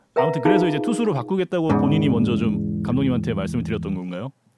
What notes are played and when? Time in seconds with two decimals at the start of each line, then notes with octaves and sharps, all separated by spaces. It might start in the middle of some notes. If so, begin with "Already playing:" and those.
0.16 A#4 B4 E5 F#5 A#5
0.45 D#4 F4 G#4 F5
1.69 E2 G#2 C#3